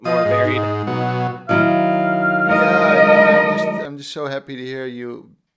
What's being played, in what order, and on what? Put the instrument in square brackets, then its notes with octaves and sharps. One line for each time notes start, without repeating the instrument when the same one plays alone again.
[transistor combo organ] F3 D#6 [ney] D#5
[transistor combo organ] G#2
[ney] D#4
[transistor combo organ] B2 F#3
[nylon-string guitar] D#3 F#3 E4 [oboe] F5
[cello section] G#3 A#4 D#5